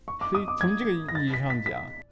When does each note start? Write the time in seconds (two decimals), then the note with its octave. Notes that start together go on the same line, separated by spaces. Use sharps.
0.08 C#6
0.21 D6
0.35 D#6
0.48 D6
0.61 G#6
1.09 A#6
1.15 A6
1.34 B6
1.50 B6
1.66 B6